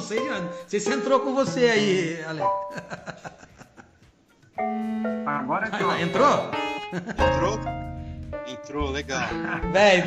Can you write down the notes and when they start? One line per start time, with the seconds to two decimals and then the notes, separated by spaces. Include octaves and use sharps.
0.17 C5
0.86 G#4
1.47 E3
1.76 D3
2.40 D5 G5 A#5 B5
4.58 A3 G#4 E5 F#5
5.04 B4 E5
5.80 G4 C#5
6.14 C3 F3 A3
6.53 D4 D#4 G#4 A4
7.19 F1 D#2 C4 D#4 C5 C#5 G#5 A#5
7.66 F5
8.33 D4
8.80 D#2
9.31 E3 A3
9.62 F3 A4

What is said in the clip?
sei de nada. Não sei se entrou com você aí, Ale. Agora entrou. entrou? Entrou? Entrou, legal. Velho,